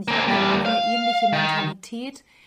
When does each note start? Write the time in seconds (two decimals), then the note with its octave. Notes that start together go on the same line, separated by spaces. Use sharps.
0.08 A#3 C4
0.28 E2 G3
0.66 F5
1.33 D#3